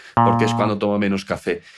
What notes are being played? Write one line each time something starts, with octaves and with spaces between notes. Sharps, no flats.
A#2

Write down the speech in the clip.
porque es cuando tomo menos café.